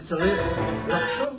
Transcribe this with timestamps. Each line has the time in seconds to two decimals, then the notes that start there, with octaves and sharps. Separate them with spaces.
0.19 C#2 E4 B4 E5 G#6 A6
0.37 C2 G2 F3 B4 A#6
0.57 A2 D3 E3 G3 A3
0.68 A3
0.89 B4 G#5 F6 G6 A6
1.08 A#5 F6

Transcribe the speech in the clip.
צריך לחשוב